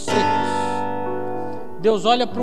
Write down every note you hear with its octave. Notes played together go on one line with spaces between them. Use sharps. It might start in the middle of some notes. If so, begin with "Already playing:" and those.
G2 B3 A4 A#4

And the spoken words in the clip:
secos Deus olha para